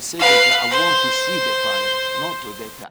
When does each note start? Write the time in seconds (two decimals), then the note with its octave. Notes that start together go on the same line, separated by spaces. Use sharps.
0.19 B4 F5
0.70 C5